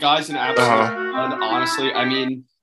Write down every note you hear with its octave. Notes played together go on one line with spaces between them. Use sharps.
G5
A#4
F5
A3
F#4
C4
F#4
E4
A5
G4
D#5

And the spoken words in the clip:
guy's an absolute Uh-huh. stud, honestly. I mean,